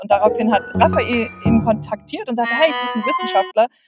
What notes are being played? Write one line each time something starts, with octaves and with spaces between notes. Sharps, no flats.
F#5
A#4
B3
F#6
F#2
D#6
D7
D2
A#3
B3
C6
F#4